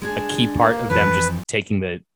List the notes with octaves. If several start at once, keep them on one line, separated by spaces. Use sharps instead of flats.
G#3 D4 G#4
A#3
F2 E3 F3 B4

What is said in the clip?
a key part of them just taking the